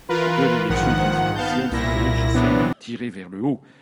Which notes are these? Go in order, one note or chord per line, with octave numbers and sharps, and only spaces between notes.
E3 F4 A#4 B4
A#1 G#2 D#3 F3 F#5
B3 F5 A5 G6
C2 A#2 E4 A#6
C3 E3 F#3 B3 D4